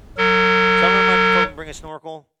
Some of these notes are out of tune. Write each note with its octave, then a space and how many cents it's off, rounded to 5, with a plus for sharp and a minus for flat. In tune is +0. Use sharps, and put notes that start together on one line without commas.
F#3 +0 A#4 -45